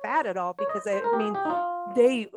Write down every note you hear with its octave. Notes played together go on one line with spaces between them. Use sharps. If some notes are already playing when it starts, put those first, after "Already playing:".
Already playing: C#5
C#5
D#5
C5
A#4
G4
G#4
G4
D#4
F4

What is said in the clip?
bad at all because I, I mean. They